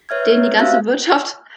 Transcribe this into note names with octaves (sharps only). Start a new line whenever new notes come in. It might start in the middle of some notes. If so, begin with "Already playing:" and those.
B4 C#5 E5 F6 G#6
A3 C4
F#4 G4 E5 F5 E6 F#6